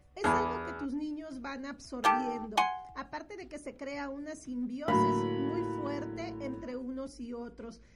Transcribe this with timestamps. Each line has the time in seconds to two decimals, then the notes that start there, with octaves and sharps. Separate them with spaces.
0.24 E2 B3 D4 G#4
2.04 D#3 G4 A4
2.57 F#5 G#5 C6
4.88 A2 D3 F#3 A#3 B5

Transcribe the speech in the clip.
es algo que tus niños van absorbiendo, aparte de que se crea una simbiosis muy fuerte entre unos y otros.